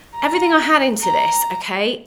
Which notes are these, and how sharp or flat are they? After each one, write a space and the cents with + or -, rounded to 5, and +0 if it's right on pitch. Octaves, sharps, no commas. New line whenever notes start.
A#5 +10
A#5 +0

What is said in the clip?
everything I had into this, okay?